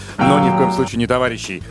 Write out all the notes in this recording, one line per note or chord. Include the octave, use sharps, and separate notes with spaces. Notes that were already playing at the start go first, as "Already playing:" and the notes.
D#1 F#3 F5 G5 E6